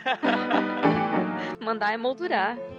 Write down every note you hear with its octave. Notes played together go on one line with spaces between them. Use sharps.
G3 B3 D#4
G3 B3 D#4
E3 A3 D4 G4
F#3 A#3 D#4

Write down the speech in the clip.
Mandar emoldurar.